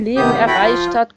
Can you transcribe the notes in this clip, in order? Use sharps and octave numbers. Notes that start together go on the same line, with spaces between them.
C3 D#3 B3 G4 D#6 G6
E2
E4 F#4 A4 G5 B5
F3 F4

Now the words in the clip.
Leben erreicht hat,